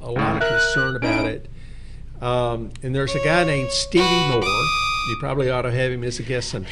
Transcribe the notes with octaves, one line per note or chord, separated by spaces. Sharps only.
C#2 A2
A#4 E5 F#6
C#4 D#4 E4 D7
C#5
F#4 B4
D6 D#6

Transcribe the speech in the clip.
A lot of concern about it. Um, and there's a guy named Stevie Moore. You probably ought to have him as a guest sometime.